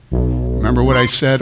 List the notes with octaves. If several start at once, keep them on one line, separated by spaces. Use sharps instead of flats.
B1
C6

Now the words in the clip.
Remember what I said?